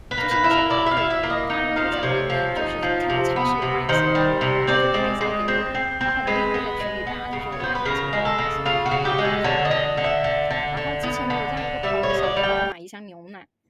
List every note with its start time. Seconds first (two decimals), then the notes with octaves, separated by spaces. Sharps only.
0.11 B4
0.18 A#3
0.31 B4
0.44 E4
0.51 A#4
0.70 E4 D5
0.86 E5
0.91 F5
0.97 E4
1.10 E5
1.23 A#3
1.30 D#5
1.50 D#4 D#5
1.76 F3 F5
1.92 D5
2.03 C3 C#5
2.30 F3
2.56 D#4
2.83 F3
3.10 C3
3.36 B3
3.62 C3
3.89 D#3 C5
4.15 G3
4.41 C3
4.67 C4 D5
4.94 G#3
5.21 G#3
5.48 C4
5.75 C4
6.01 C4
6.27 G#3 B4
6.54 B3
6.80 G#3
7.07 B3
7.33 C#3
7.52 C#5
7.60 B3 C5
7.75 B4
7.85 C#3 A#4
8.13 G#3
8.25 A4
8.38 C#3
8.66 C#3 F4
8.86 F#4
8.91 C#3
9.05 G4
9.18 G#3
9.25 A4
9.44 D3 C#5
9.65 D#5
9.71 D3
9.97 D3
10.04 E5
10.24 D3
10.51 D3
10.77 D3
11.03 B3
11.30 D3
11.57 D3
11.83 G3 E5
12.03 C#5
12.10 D3
12.18 D#5
12.23 D5
12.37 G3
12.44 G5